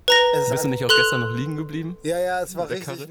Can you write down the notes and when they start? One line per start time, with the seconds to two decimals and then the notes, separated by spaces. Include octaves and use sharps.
0.08 B4 A#5 A#6
0.89 A4 C6 F#6 F7